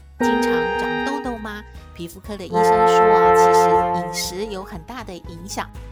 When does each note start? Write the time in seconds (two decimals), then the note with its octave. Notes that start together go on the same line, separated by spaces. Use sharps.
0.21 B3 G#4 A#4 G5 A#5
2.53 F3 A4